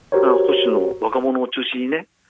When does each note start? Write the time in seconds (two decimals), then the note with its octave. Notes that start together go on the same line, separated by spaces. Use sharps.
0.12 F#4 G4 A#4 C5 C#5